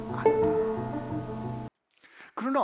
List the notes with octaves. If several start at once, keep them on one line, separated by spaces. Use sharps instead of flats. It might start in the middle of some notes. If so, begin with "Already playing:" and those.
Already playing: B1 A3
B2
D4 A4
B1
A3
B2
D4
B1
A3
B2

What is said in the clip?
안다. 그러나